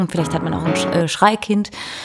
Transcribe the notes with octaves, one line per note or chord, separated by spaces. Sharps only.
E1 D#2 C#3
G#2 F#3 A3 C#4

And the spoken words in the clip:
Und vielleicht hat man auch ein äh, Schreikind.